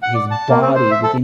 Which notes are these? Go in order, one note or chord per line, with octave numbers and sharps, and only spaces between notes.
F#5
D5
A5
A#3
C4
C5
E5
A4